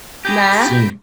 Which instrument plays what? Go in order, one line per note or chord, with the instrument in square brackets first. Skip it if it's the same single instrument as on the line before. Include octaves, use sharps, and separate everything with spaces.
[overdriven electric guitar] G4 G#4 [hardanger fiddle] A#5 B5 [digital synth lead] G6